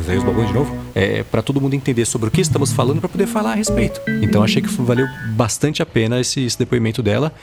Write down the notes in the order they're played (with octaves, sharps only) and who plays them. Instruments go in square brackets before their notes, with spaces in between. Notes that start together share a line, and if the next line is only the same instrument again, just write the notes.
[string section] B1 B2 B3
[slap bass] D#3
A2 D3 F#3 A#3
[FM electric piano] A#3
A1 A#2 G#3 G#4 D5
C#5
C#3 A3 G6 B6
F#3 G#3 A3
A5 F#6 G#6 A6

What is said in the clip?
Veio os babões de novo, é, para todo mundo entender sobre o que estamos falando para poder falar a respeito. Então achei que valeu bastante a pena esse, esse depoimento dela.